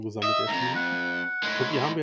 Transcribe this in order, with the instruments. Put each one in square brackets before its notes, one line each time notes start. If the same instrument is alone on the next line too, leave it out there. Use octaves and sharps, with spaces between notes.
[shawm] D#5 [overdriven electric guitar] E5
[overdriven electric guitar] F2 G#2 [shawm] A#5
[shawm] F#5
[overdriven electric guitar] A2 G#3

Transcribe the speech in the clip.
gesammelt erschienen. Und die haben wir